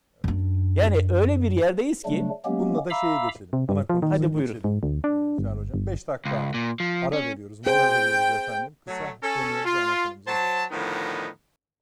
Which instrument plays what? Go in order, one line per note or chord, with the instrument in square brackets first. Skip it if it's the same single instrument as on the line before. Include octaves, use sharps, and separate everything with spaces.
[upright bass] F#2 D4
[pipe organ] C#3 F#3 G3 A3 D4
F#3 G#3 A#3 B3 C#4 G4
E5 F5 A#5 B5 D6 E6
[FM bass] C3
G2
F3
D#3
G#2
D2
D4
G1
G1
[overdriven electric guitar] C#2
A#2
F3
C#4
[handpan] G#4 C5 [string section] G5
[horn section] F#3 A3
C#4 A4
F4
F#3 C5 A5
A2 D3 D#3 F3 B3 D#4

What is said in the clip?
Evet öyle. Yani öyle bir yerdeyiz ki Bununla da şeye geçelim. Ana konumuza Hadi buyurun. geçelim. Ee, Çağrı Hocam. 5 dakika ara veriyoruz, mola veriyoruz efendim. Kısa dönüyoruz ve ana konumuza geçiyoruz.